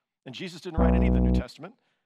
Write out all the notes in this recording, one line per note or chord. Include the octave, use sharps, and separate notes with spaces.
B1